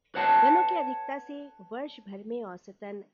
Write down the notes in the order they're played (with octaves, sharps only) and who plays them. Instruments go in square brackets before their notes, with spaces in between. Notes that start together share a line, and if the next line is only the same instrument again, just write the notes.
[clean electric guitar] B4 C#5 F#5 A5